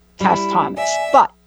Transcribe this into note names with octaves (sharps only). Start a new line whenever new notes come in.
G3 E4 B5
D5 E5 G#5